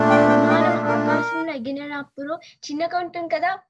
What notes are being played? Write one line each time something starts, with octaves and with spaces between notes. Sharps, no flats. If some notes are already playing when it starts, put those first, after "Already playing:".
Already playing: A#2 A3 D4
G5
G5
G5
D#5
F5
A#4
A#4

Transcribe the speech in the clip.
విమానం ఆకాశంలో ఎగిరినప్పుడు చిన్నగా ఉంటుంది కదా.